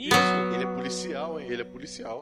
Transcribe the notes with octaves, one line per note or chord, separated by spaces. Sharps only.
F#3 B3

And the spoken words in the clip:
Isso. Ele é policial, hein? Ele é policial.